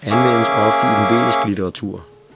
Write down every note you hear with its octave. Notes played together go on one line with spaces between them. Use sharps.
A#3 C#4 G#4 E5 C#6 D6